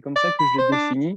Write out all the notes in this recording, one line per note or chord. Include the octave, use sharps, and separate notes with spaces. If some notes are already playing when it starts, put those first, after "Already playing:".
D5
B5
C5
D4